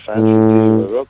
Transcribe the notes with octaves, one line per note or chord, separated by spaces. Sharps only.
A2